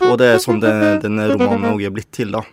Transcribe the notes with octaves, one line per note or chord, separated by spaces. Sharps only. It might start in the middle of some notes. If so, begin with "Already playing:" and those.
F#4
F#4
F4
D#4
D#4
C#4
B3
A#3
A#3